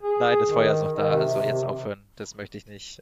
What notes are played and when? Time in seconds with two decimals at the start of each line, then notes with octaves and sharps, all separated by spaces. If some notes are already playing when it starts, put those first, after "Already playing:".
0.03 G#4
0.48 D#3
0.92 D#3
1.12 C3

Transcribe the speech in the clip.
nein, das Feuer ist noch da, also jetzt aufhören, das möchte ich nicht.